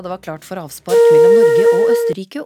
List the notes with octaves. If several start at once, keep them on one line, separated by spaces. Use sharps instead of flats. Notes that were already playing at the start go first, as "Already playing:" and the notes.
A#4